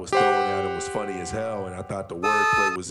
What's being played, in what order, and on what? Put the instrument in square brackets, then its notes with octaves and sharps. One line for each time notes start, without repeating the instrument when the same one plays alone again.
[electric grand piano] G4 C5 F#5
[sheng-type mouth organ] A4 D#6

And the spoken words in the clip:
was throwing at him was funny as hell, and I thought the wordplay was